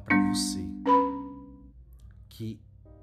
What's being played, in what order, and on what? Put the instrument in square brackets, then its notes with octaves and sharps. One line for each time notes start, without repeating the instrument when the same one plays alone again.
[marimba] G3 B3 D4
[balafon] C#4 B4 B5